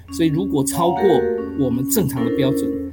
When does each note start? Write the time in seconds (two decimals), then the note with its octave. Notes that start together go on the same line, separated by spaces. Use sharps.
0.08 C#4
0.72 C#5 F5 F#5 G#5 A#5
0.96 A3 A#3 F#4 G4 A4 A#4
1.38 C#4
2.16 C#4 D4 E4 A4 A#4 C5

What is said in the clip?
所以如果超过我们正常的标准，